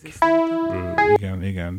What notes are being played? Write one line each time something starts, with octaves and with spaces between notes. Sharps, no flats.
E4
G#4